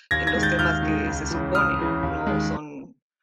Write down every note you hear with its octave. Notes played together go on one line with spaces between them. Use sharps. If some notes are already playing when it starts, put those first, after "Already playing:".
D#2 G#6 A#6
G#6 A#6
D#3 G#3
G6 A6
D#2 F6 G6
D#3
G#3
C#2
C#3 E3
C#2 D#6 F6
C#3 E3
D#2
D#3 G#3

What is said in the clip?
en los temas que se supone no son